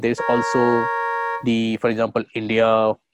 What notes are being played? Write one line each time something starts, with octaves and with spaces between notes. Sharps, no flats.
A#4 C#5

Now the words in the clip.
There's also the for example india